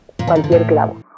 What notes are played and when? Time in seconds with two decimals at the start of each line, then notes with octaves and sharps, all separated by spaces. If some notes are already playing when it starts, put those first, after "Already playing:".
0.19 A#2
0.27 E3
0.36 D#3
0.44 D3
0.52 A2